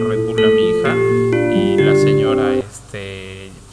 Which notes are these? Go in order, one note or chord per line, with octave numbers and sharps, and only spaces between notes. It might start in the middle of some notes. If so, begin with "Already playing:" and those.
Already playing: A#2 A4
E4
A3 A4
F3
A#2 G4
A#2
D4 F4
G3
D3 G4
D3
C4